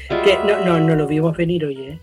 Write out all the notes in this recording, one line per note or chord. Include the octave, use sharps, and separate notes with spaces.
G3 G#3 F4 F#4 E5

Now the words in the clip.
Que no, no, no lo vimos venir, oye, ¿eh?